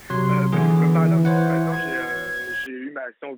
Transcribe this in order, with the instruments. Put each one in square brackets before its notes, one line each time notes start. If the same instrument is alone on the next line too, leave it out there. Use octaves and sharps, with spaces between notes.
[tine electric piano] C3 F#3 [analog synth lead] C6
[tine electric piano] D3 B3 G#4 [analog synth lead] E3
[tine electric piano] C5 C#5 F#5
[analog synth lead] G#6